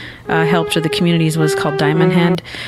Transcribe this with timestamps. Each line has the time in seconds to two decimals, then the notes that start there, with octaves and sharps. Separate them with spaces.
0.27 G#4
1.38 G4
1.94 F#3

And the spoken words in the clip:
uh, helped or the communities was called Diamond Head,